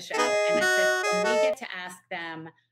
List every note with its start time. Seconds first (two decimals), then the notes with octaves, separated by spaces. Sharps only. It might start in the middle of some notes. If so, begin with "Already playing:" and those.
0.13 A4
0.18 B3 D#4 G#4 D#5
0.61 F#4
1.03 G#4
1.24 F#4 A4